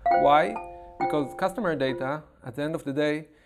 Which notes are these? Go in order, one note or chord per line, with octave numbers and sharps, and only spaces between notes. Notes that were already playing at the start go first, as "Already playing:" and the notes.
F5
F4 C5 G5
A5
F4 C5 G5
F4 C5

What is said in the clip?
Why? Because customer data, at the end of the day,